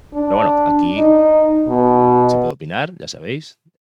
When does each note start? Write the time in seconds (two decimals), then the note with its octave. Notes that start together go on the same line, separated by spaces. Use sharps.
0.13 D4
0.97 D#4
1.68 B2